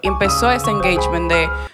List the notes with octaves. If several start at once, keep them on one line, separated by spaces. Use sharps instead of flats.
C2 G#5 C#6 D6
D2 C#3 D#6 E6
D3 C#6
F#1 C5 G5
C#2 G#4 G#5 B5
F6